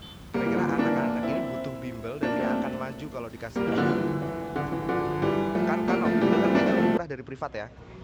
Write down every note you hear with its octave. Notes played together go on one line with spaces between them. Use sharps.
G3 A#3
E3
D3 F3
E3
A#3 D4
C4 E4
A#3 D4
A3 C4
G3 A#3
E3 G3
D3 F3
E3
E3
D3
E3
D3 F3
E3 G3
F3 A3
G3 A#3
F3 A3
E3 G3
E3 G3
A3 C4
A#3 D4
A3 C4
F3 A3